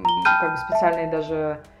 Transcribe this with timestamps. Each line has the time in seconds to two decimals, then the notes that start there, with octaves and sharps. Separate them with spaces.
0.05 A#5 G7
0.25 G5 A5 B5 F6 G6 D#7
0.72 E5 A5